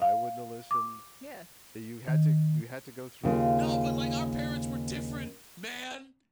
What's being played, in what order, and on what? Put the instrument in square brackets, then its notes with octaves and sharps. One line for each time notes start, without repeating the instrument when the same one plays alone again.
[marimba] F5
D6
D#3
[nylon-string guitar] D#2 C#3 F4